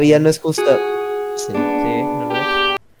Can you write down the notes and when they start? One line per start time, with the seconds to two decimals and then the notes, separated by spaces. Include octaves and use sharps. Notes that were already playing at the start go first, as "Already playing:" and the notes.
0.58 F#4 G#4
1.54 B3 D4
2.31 G4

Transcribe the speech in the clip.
vida no es justa. Sí. Sí, no lo es.